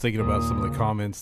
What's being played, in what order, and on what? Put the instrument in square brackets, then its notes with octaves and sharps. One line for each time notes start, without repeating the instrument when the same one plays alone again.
[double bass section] D#2 [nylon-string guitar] A#2 [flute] D#6
[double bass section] C#3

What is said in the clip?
thinking about some of the comments